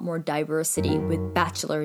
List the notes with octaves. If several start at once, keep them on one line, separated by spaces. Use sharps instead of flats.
F#2
D#3
F#2